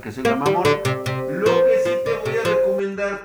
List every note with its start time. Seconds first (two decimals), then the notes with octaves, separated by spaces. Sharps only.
0.25 A#3
0.46 G3
0.65 D3
0.85 C3
1.06 C3
1.46 F3
1.85 F3
2.06 D3
2.25 C3
2.45 F3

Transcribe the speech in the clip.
que se oiga mamón. Lo que sí te voy a recomendar